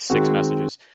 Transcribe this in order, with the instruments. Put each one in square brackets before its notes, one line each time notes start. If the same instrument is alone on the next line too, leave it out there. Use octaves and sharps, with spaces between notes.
[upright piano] D#3 G#3 C4 F#4